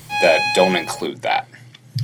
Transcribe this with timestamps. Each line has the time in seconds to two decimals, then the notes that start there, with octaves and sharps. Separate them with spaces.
0.11 G#5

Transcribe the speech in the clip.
that don't include that.